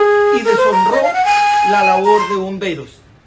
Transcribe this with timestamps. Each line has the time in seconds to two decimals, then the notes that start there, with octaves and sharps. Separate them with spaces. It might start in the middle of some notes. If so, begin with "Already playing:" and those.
Already playing: G#4
0.44 A#4
0.58 C5
0.72 A#5
0.91 D#5
1.03 F5
1.13 F#5
1.25 G#5
2.04 A#5
2.19 C6